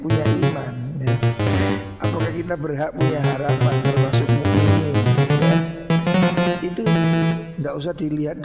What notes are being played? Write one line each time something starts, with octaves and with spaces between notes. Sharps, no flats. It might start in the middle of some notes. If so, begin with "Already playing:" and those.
A2
A2
C#3
A#2
A#2
G#2
G2
F#2
G2
G#2
A2
C3
C#3
C3
B2
C3
C#3
C3
A#2
A#2
G2
G#2
G2
G#2
B2
C#3
D3
E3
E3
F3
F#3
F3
F3
E3